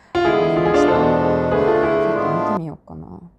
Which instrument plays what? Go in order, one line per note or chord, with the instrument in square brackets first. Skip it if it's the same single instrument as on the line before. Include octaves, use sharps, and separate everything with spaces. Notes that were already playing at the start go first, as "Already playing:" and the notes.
[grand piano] F4
[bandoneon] D3 G#3 B3 [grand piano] E4 G#4
[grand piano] F4
G#4
D4 F4
[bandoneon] E2 B2 G#3 D4 [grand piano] A4 C5
[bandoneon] D3 A3 D4 [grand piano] G#4 B4
[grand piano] F4 A4
E4 G#4
[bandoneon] A2 G#3 B3 D4 F4